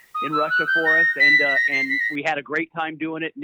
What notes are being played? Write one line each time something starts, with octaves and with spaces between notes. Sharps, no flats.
D#6
E6
F#6
G6
A#6
B6
B6
A#6
C7
B6
A#6